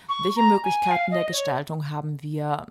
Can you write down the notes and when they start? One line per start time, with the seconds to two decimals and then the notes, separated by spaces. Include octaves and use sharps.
0.09 C#6
0.36 A#5
0.63 G#5
0.83 G#5
0.91 F5
1.11 D#5
1.32 C#5